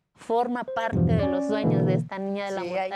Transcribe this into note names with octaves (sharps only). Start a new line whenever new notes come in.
C5
E2 G2 B2 E3 F3
C#4 D5
B2 D3 E3 A#3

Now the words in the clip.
forma parte de los sueños de esta niña de la montaña.